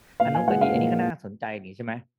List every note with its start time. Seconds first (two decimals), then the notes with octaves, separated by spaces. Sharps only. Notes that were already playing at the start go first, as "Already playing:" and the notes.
0.20 A#2 F5
0.35 G#5
0.48 G#3 F#5
0.61 F5
0.75 A#2